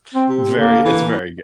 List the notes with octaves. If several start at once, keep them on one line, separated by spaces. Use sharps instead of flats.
C4
C3
D3 A#3
E3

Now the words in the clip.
it's Very, it's very good.